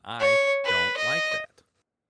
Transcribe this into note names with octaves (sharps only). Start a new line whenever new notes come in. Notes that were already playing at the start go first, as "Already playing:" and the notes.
C#5
B4
D#5